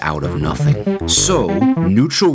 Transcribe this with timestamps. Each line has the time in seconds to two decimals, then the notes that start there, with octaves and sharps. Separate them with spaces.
0.23 F2
0.41 B1
0.59 D3
0.73 G#2
0.86 G3
1.00 E2
1.16 G1
1.32 A1
1.48 G3
1.61 C4
1.76 E3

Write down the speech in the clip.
out of nothing. So, neutral